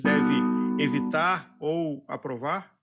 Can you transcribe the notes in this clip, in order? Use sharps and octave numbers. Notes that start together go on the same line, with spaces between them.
G3 B3 D#4 F#4 A4